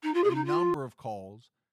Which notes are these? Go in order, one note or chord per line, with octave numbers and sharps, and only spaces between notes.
D#4
F4
G#4
F4
D#4
F4